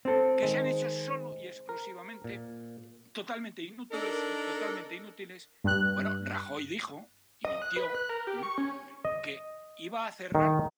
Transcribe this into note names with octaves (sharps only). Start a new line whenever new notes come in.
C4 A4
D#3 G#3
A#4
A#2
D4 D#4 A4 A#4
G2 F#6
D#5
F#6
B4
F#6
A#4
G4
C#6
C#4
D#5
D#3